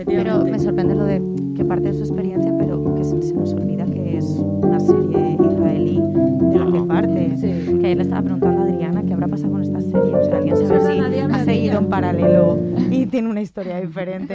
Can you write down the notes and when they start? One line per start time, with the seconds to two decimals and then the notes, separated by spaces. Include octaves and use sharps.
0.07 F#3 F4 G4
0.33 C#3 E4 F#4
0.58 D2 F4
0.84 D2
1.09 F#3
1.34 C#3
1.59 D2 F4
1.84 D2
2.10 F#3
2.35 C#3 E4
2.61 D2
2.86 D2
3.11 D#3 F4
3.36 G2
3.62 G1
3.87 G1
4.13 D#3
4.38 G2
4.63 G1 F4 G4
4.88 G1 F#4 G#4
5.13 D#3 F4 G4
5.39 G2 E4 F#4
5.58 E4
5.64 G1
5.76 F4
5.90 G1
5.95 E4
6.15 C3 E4
6.40 F2 E4
6.54 F#4
6.66 F3 F4
6.91 F#1 E4
7.16 C3
7.42 F2
7.67 F3 F4
7.92 F#1
8.18 C3
8.42 F2 F4 G4
8.68 F3
8.93 F#1
9.18 D3
9.44 G2
9.69 F#3
9.94 G1 A#4 C5
10.13 C5 D5
10.20 D3
10.32 B4 C#5
10.45 G2
10.51 A4 B4
10.70 F#3 G4 A4
10.96 G1
11.22 D3
11.47 G2
11.72 F#3
11.96 G1
12.22 F3 C5 D5
12.48 A#2
12.72 B1